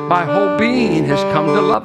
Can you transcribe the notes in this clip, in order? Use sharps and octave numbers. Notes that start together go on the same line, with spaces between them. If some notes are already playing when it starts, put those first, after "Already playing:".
Already playing: D3
D4
D2
G3
D3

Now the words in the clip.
my whole being has come to love